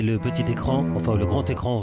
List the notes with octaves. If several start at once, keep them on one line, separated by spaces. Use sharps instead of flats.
E3
E2
F2